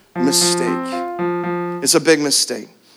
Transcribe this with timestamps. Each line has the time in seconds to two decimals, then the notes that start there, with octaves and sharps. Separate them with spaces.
0.15 F3
0.41 F3
0.67 C4
0.92 F4
1.19 F3
1.43 F3